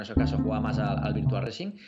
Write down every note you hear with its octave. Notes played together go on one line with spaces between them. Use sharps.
D#2 D3 C4
C4
B3
D2 C3
C3